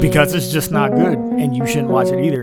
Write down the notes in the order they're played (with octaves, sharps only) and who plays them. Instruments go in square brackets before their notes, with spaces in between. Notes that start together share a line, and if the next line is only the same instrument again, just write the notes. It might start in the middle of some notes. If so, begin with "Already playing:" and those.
Already playing: [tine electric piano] F#3
G#3
B3
A#3
B3
A#3
F#3